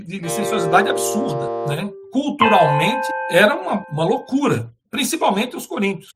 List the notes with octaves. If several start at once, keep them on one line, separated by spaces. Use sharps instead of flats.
A#2 G3
C5 G#5 A5 B5 C6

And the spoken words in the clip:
de licenciosidade absurda. Né? Culturalmente, era uma, uma loucura, principalmente os coríntios.